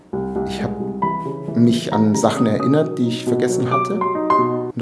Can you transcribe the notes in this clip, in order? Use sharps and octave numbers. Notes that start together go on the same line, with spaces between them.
C2
C2
G#3
C2
E3 B5
C#3
E3
E3
E3 A#5
C#3 A#5
C#4 D#6
C#4 D#6
F#3
D#4
B2
F#3
F#3 D6
F#3
C6
D#4
C6
B2